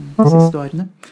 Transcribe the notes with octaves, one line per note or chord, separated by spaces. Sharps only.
A3
D3
E3